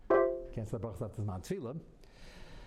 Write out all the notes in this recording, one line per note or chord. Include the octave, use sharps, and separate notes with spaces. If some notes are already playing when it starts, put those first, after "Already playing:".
F4 G4 C5 E5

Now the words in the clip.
Can't say brachas after tefillah.